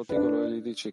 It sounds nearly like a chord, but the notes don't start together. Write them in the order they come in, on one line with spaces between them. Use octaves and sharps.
B4 D5 D4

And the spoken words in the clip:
articolo egli dice